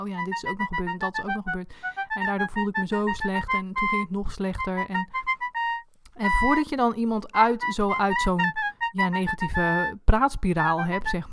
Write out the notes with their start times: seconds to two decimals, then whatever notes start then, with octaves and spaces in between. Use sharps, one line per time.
0.18 B5
0.32 A#5
0.46 B5
0.60 B5
0.73 B5
0.87 A#5
1.01 A5
1.15 A5
1.28 G5
1.47 F#5
1.84 F#5
1.97 G5
2.11 A5
2.21 A#5
2.25 A5
2.39 G#5
2.56 A#5
2.75 A5
2.93 A#5
3.07 A#5
3.21 A5
3.35 A#5
3.49 C6
3.76 C6
4.59 C6
4.77 B5
4.95 A#5
5.14 C6
5.27 C6
5.41 B5
5.55 A#5
6.24 B5
7.35 C6
7.62 B5
7.89 C6
8.11 A#5
8.16 B5
8.39 A#5
8.44 A5
8.56 A5
8.62 G#5
8.81 A#5
8.99 B5
9.14 A#5
9.27 A5
9.41 A#5
9.55 A5
10.58 A5
10.65 G#5
10.78 G5
10.92 B5
11.06 A5